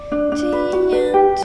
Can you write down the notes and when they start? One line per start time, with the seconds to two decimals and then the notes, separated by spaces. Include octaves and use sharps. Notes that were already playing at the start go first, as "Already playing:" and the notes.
Already playing: D5
0.12 D4
0.32 D4
0.53 B4
0.73 F#4
0.92 B4
1.14 G4